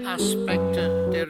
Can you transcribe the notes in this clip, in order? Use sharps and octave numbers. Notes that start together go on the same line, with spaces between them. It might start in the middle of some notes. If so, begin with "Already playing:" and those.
Already playing: B3
G3 G#4
A4
A#4
F#2 B4
F#2
F#3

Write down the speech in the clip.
Aspekte der